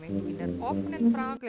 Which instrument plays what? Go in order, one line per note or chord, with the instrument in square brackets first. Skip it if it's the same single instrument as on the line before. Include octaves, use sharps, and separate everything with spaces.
[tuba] G2
F2
G2
A#3